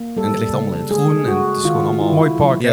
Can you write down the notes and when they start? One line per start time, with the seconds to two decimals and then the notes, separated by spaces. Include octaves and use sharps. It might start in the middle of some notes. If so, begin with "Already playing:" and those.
Already playing: A#3
0.17 G3 A4
0.53 C#3
0.90 G#3 G#4
1.28 G#3 F#4
1.64 D#3 F4
2.01 D#3 E4
2.38 F#3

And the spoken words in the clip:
En het ligt allemaal in het groen en het is gewoon allemaal... Mooi park, Ja, hè?